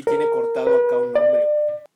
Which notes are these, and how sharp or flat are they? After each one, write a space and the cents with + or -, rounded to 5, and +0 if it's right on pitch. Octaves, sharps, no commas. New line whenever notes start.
A#4 -15
B4 -35
D5 +30